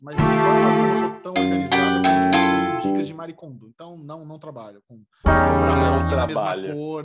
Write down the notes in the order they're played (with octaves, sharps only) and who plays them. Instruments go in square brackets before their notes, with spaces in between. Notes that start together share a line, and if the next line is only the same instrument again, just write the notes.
[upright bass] D#3 D#4 [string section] A3 [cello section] F4 G4 [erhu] A4
[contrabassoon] F#2 [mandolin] F4
[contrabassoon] F#2 [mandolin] G4 F#5 B5
[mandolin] A3 E4 [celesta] G5
[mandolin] E4 F4 A4
[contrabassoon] G2
[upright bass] E2 [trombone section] C#3 G3 [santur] C#4 D#4